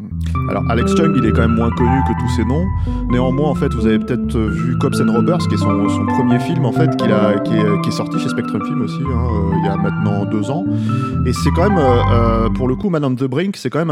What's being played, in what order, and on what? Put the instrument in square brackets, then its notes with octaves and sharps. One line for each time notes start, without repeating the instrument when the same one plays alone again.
[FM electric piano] E2
C3 D6
E2
G3 E6
E6
D3 E6
E6
E2
F6
E2 E6
D6
E2 B5
A5
G5
E2 A5
B2 B5
E2
G1
B3
F3 C6
F3
D2 E6
A3
A3
D2
E3 F6
E6
A2
E6
A3 F6
E6
F6
E3 E6
G2 C6
E6
D4 C6
D6
B3 C6
B3 A5
C3 F5
C3
C3 F5
E5
G3 C5
C5
D4 E5
E3
C6
E3 D6
D4
B3 E6
F6
B3
E6
B3 D6
E3
E2 C6
E3 B5
E3 A5
G5
E3 D6
F6
A2
D4
D4
A2
C3 E6
E2
E2 D6
B5
C3 B5
G5
G1 G5
C6
B5
G2 C6
C6
G2
G2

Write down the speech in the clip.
Alors Alex Chung, il est quand même moins connu que tous ces noms. Néanmoins, en fait, vous avez peut-être euh, vu Cops and Robbers, qui est son, son premier film en fait, qu'il a, qui est, qui est sorti chez Spectrum Film aussi, hein, euh, Mm. il y a maintenant deux ans. Et c'est quand même, euh, pour le coup, Man on the Brink, c'est quand même